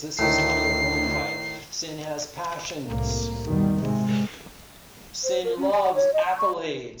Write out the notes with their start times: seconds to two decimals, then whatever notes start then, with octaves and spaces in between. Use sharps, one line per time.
0.19 D2 A2 D#3 C7
2.85 C2 A2 A#3
3.47 E2 B2 D#3 G3
3.78 G#2 C3 G#3
5.24 C5
5.44 A#4
5.57 C#4
5.72 G#5
5.83 F#5
5.95 C#5
6.13 D#5
6.26 F#5
6.38 C#6